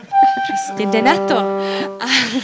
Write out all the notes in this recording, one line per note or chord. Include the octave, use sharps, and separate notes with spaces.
G5
G3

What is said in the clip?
prostě jde na to. A,